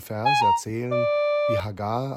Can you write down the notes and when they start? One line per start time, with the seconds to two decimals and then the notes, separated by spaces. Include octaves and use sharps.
0.25 G#5
0.41 A#5
0.92 D5